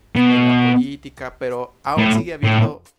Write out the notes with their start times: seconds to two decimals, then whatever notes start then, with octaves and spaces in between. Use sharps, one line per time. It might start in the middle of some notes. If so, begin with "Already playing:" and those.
0.16 B2
1.98 A2
2.43 A2